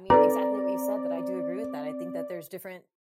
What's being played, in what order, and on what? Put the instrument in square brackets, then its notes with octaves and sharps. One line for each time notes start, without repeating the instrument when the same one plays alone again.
[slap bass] C4 [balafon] A4 B4 [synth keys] D5 [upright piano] A#5